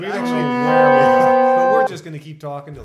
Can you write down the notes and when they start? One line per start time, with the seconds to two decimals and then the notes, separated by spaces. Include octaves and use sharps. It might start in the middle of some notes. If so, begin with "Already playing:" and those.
0.15 B3
0.66 C5 G5